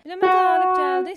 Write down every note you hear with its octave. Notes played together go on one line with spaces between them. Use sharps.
F#4